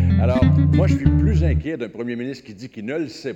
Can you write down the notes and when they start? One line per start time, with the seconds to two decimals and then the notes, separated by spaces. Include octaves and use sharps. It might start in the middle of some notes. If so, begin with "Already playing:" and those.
Already playing: F2 C3
0.10 G3
0.35 B3
0.42 F2 C4
0.46 D3
0.58 C#4
0.73 D4
0.90 C#4
1.05 D#2 D3 D4